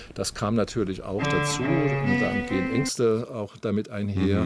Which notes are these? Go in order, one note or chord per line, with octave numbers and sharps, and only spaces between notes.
D3
C#3
B3
C4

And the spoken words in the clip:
Das kam natürlich auch dazu. Und dann gehen Ängste auch damit einher.